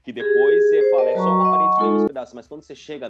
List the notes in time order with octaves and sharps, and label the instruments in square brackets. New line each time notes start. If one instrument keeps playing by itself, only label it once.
[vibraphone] G4 G#4
C5
A#4 B4 D5 D#5 A5
F#3 F#4 A#5 C#6
D#5 F#5 C#6
G#3 A3 D#4 F4 A4